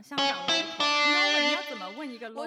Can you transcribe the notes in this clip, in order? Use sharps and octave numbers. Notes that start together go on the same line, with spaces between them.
C#4
E4
D4